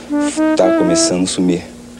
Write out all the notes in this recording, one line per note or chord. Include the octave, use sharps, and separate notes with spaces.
D4
D#4
E4
D#4
E4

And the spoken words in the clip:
está começando a sumir.